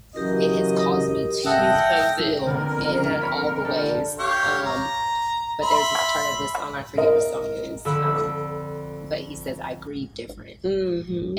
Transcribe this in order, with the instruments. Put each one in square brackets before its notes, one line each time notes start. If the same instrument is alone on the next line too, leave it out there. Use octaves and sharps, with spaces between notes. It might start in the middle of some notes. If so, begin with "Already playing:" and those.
[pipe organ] C#3 E3 F#3 [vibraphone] G4 A#4 [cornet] D#5
[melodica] A4 D#5 F#5 [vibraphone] E5 [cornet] G5 [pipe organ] A#6
[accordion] F2 A#4 [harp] D3 A#3 B3
[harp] B5 C#6 F6
[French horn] D3 [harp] G4 A4
[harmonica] G4 C#5 F5
A#5
E5 B5 C6
[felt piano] A#4 D#5
[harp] F2 D3 B5 E6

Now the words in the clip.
it has caused me to it. feel in Yeah. all the ways. Um, but there's this part of the song I forget what song it is. Um, but he says I grieve different, Mm-hmm.